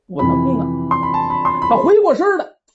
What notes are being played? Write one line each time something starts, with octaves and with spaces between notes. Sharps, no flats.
F2 C3 E3 B5
C6
B5
A5
B5
C6
B5